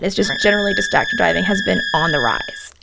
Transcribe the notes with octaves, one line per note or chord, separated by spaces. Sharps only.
G#6 A6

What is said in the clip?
It's just generally distracted driving has been on the rise.